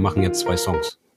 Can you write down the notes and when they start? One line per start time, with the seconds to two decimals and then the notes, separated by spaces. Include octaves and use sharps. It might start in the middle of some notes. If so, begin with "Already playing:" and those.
Already playing: D#3 A#3
0.18 F4
0.46 A#4
0.74 A#4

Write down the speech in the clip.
machen jetzt zwei Songs.